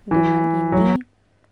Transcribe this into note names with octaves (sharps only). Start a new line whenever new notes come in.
E3
F#3